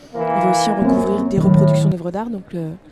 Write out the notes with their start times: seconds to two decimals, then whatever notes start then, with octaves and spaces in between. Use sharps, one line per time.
0.14 E3 A#3
0.82 F#2 A#3 C4
1.37 A2 D#3 F#3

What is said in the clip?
Il va aussi en recouvrir des reproductions d'œuvres d'art, donc le-